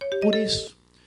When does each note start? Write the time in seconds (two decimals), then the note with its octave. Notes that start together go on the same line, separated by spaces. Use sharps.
0.01 C#5
0.12 G4
0.22 D#5
0.33 A4